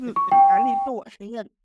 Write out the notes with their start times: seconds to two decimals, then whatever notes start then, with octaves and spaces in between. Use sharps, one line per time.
0.16 C#6
0.32 G5